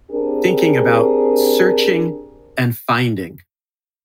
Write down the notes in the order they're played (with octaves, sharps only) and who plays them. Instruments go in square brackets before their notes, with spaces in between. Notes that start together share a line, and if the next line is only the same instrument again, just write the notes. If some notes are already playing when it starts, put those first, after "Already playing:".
[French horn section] C4 D4 G4 G#4 A#4